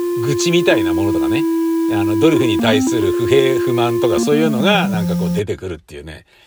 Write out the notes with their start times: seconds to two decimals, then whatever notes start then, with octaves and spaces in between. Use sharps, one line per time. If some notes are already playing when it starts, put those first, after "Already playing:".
Already playing: F4
0.71 E4
2.33 F4
2.44 E4
2.59 A#3
2.73 C4
2.87 E4
3.02 F4
4.17 A#3
4.31 A#3
4.46 A3
4.60 G3
4.75 F3
4.84 G3
4.94 F3